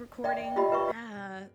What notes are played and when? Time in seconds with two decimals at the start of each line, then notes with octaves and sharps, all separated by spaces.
0.24 D5 E5 G5
0.56 F4 G4 D#5 B5
0.72 B4 E5 C#6